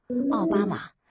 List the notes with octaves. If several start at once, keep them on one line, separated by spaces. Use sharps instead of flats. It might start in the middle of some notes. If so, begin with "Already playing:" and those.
B3
C#4
D#4
E4
G#3 D#4 G4